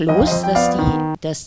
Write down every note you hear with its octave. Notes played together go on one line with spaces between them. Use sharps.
F2 D#5
F5
C5 D#5
F2
G5
B3 D5 F5
D#3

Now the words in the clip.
los, dass die, dass